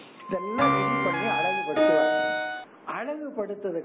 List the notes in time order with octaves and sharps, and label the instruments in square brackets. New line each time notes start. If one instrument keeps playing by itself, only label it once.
[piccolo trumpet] C6
[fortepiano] C#2 D6
[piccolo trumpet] G#5
[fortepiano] D#4 [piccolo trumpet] F#5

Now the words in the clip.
இதெல்லாம் ரெடி பண்ணி அழகுபடுத்துவார். அழகுபடுத்ததுக்கு